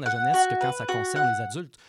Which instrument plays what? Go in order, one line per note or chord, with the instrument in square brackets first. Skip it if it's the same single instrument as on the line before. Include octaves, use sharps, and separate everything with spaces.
[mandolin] F#5
F#4
B4
F#4
F#5